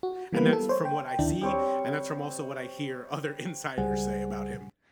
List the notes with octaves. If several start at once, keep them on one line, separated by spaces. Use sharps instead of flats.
F#4
E3 G3 A#3 B3 B4
A4
C5 C#5
G5
D2 D#3 D4 E4
G3 C4 C#5
C#2 G3 G#4 C5 F#5 G#5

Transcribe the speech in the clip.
And that's from what I see, and that's from also what I hear other insiders say about him.